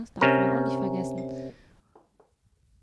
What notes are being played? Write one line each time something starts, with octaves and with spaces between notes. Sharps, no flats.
C3 C#4 A#4